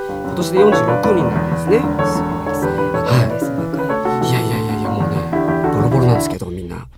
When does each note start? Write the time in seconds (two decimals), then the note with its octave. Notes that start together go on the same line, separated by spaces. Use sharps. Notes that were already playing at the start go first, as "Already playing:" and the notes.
Already playing: G4 B4
0.09 G1
0.24 F#2
0.40 E3
0.56 G1 G4 B4
0.72 E3 A4 C#5
0.88 G1 B4 D5
1.04 E1 B4 D5
1.20 E2
1.36 E2
1.52 E2
1.67 D3
1.84 E1
1.99 E2 A4 C#5
2.15 E1
2.31 E1
2.46 D3 A4 C#5
2.62 E2 G4 B4
2.78 E1 G4 B4
2.94 E3 A4 C#5
3.06 D2 B4 D5
3.18 C#5 E5
3.26 E3 B4 D5
3.42 C#3
3.58 E3
3.73 C#3
3.79 B4
3.89 D2 A4 C#5
4.05 D2 F#4 A4
4.21 E3 F#4 A4
4.37 E3
4.53 D2
4.69 D2
4.84 F#1
5.00 E2
5.16 E2
5.32 D3 E4 G4
5.47 E2 E4 G4
5.64 D3 F#4 A4
5.80 E2
5.91 E2 E4 G4
6.03 D4 F#4
6.12 D3 E4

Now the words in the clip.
今年で46になるんですね。すごいですね。若いですね、若い、うんいやいやいやいやもうねボロボロなんですけどみんな。